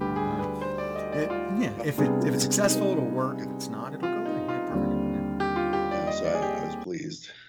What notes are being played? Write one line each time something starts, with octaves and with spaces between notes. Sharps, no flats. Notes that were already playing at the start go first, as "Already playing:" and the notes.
Already playing: D2 D3 G3 G4 B4
G#4
B4
C5
D5
D#5
D5
F4
C3 G3 B3 D4 G#4
D#4
F4
D#4
F4
D#2 D3 G3 C4
G4
F4
G4
D5
D#5
D5
G#4
G4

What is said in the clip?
Uh, it. Yeah. If it if it's successful, it'll work. If it's not, it'll go away. Yeah. Perfect. Yeah. Yeah, so I, I was pleased